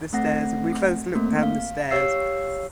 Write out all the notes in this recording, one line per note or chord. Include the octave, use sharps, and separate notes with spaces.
A3 C4 F#5 A#6
A3 A#3 C4
F5
G4 C#5 F5 E6 C7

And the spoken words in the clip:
the stairs and we both look down the stairs